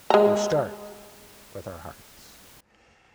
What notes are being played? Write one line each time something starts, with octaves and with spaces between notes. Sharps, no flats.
G#3 A#5